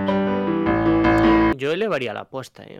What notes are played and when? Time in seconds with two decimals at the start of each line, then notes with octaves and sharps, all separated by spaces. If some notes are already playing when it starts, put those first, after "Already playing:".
Already playing: G2
0.08 G3
0.27 B3
0.47 E3
0.66 A1
0.86 E3
1.04 A1
1.23 A2